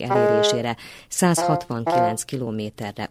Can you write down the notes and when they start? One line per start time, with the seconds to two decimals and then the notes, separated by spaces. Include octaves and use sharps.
0.10 G3
0.15 G#3
1.37 E3
1.41 F3
1.87 E3
1.92 F3